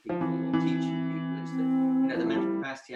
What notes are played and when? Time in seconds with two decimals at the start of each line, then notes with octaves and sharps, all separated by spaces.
0.09 F3
0.20 E3 C4
0.53 E3
1.50 C4
2.14 F3 E4
2.26 A3
2.36 G3